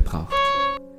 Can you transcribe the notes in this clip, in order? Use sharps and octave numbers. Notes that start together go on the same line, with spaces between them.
C#5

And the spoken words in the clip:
braucht,